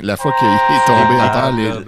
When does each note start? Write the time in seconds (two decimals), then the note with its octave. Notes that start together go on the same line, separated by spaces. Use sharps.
0.21 C5 G5 A#5